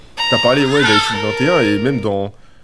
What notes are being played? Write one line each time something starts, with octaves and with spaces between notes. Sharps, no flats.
A#5
A4
A#4